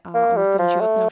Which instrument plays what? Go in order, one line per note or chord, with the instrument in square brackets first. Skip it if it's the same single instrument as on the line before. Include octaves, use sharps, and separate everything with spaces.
[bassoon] A#3
G3
F3
A3